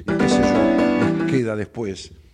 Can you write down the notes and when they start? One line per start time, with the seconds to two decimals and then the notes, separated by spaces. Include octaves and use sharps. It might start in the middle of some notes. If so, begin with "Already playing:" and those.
0.08 E3 G3
0.20 G3 B3
0.31 B3 D4
0.42 B3 D4
0.55 C#4 E4
0.78 B3 D4
1.01 E3 G3
1.20 E3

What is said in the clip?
qué sé yo, les queda después